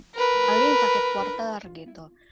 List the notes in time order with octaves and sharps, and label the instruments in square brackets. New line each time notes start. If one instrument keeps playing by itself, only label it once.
[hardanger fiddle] A#4 B4